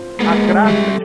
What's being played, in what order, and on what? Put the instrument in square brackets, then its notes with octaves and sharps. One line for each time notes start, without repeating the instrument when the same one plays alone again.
[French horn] G#3 [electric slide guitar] A#3 B3
[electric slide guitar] G3 E5